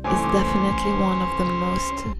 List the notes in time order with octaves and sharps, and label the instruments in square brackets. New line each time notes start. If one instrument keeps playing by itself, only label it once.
[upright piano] E3 A3 C4 [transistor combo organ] C#4 C5 [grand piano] G#5 D6